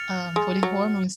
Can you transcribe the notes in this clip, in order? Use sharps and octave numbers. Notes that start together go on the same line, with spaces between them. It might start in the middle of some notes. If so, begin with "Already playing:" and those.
Already playing: F6 A6 C#7 F7
G#3
F#3